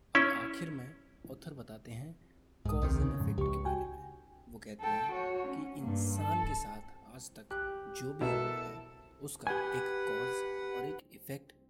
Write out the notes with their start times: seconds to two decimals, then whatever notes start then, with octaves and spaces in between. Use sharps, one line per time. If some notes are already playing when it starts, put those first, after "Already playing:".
0.15 C#4 E4
2.65 B1 G#2 D#6
2.82 D2 C3 D#3
3.01 C#3
3.20 F2 G#2
3.38 C#2 G4 C#6
3.65 F#4 G5 G#5
4.81 A4 G5
5.13 F#4 C#5
5.48 C#4
5.81 G2 A#3
6.18 A4
7.51 G4 F#6
8.21 B2 E4 A4 A#4 E5
9.47 G4 B4 F#5 G#5